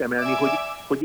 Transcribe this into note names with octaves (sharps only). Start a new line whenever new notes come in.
D5 E5 G#5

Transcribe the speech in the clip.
emelni, hogy, hogy,